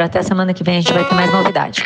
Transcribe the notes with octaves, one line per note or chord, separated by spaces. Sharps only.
B3
C#4
F#4
B4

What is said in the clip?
Até semana que vem a gente vai ter mais novidade.